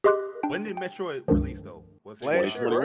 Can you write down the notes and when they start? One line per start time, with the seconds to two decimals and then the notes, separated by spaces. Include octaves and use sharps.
0.04 G4 G#4 D#5 C6 D6 F#6
0.43 D4 G5
0.77 G5
1.28 C#2 G2 D#3 F3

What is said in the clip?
When did Metroid release though? Was it Last year, right?